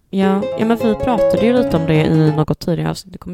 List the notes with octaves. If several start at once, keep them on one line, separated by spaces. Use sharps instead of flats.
E3 G#4
C5
E3
A4
C#3 C5
C#5
E3
C#5
C#3 C5
C#4
F#2 D#4
C#4
E3 D#4
D#4
C#3 A4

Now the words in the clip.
ja, ja, men vi pratade ju lite om det i något tidigare avsnitt, det kommer